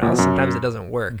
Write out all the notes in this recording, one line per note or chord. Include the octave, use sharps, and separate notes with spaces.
A#2
F3
B2
F#2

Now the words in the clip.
else, sometimes it doesn't work.